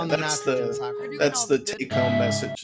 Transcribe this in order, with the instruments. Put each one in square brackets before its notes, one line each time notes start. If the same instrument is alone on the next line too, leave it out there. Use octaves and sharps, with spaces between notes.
[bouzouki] G#4
[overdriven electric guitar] G#2 C#3 [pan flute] E5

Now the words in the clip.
on the that's nitrogen the- cycle. That's the the take home message.